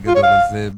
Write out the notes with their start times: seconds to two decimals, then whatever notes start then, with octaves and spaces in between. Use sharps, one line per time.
0.07 F4
0.15 C#5
0.23 F5